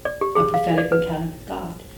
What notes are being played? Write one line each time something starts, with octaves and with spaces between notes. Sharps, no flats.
D5
G4
G#4
F5
D5
B4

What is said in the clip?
a prophetic encounter with God.